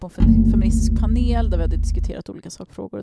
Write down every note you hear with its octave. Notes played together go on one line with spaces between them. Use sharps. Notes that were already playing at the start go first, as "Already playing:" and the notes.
F#1 D2